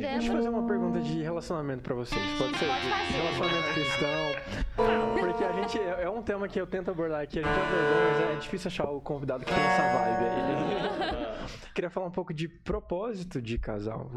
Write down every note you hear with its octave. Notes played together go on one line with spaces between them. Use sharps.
A#3
D4
F4 G5
C#5
A3 A#3 B4 B5
A2 D3
A#2 F#3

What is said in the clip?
Deixa eu Débora. fazer uma pergunta de relacionamento pra vocês. Pode Sim, ser? pode De fazer. Relacionamento cristão. Porque a gente. É é um tema que eu tento abordar aqui. A gente já abordou, mas é difícil achar o convidado que tem essa vibe aí. Queria falar um pouco de propósito de casal.